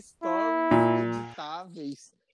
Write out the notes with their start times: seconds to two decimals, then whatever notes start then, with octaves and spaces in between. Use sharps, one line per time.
0.23 E4
0.71 A#2